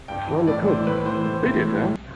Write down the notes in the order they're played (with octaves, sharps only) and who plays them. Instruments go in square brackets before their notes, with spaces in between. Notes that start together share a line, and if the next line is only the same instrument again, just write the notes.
[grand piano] G2 G5
E3
A2 D5
E3 C5
A2 B4
E3 C5
A2
E3
A2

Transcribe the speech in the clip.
You've flown the coop. Beat it, huh?